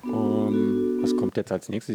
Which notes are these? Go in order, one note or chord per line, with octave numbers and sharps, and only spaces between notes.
B3 D4 F#4 A4
B3 D4 F#4 A4
B3 D4 F#4 A4